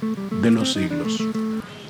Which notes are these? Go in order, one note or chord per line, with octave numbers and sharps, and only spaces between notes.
A3
G3
A3
A#3
C4
D#4
D4
A3
A3
A3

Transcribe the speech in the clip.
de los siglos.